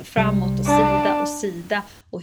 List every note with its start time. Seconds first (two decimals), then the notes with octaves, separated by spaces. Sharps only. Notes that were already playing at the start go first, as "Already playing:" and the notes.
0.17 C2 C3 G3
0.67 D4